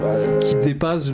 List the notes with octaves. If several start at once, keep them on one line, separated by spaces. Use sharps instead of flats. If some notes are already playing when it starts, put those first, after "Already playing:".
Already playing: D#3 G#3 C4
D#3 G#3 C4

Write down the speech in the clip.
Ouais. qui dépasse